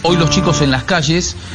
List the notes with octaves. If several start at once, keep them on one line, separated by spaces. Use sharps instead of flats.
D2 D3